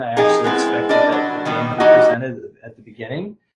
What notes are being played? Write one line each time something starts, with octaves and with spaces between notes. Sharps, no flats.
F3 D#4 G4 G#4 A#4
G#3 B3 C4 E4
D4 A#4 B4 D5 D#5
F#3
D#3 G3 B3
E3 D4 D#4 F#4 G4 D#5